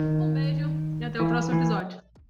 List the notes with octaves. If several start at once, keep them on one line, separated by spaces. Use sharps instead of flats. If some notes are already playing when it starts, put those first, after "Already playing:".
Already playing: D#3
E3
E3